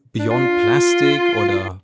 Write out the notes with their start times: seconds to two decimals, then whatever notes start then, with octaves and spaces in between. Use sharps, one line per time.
0.19 D4
0.31 F4
1.48 F4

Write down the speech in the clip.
Beyond Plastic oder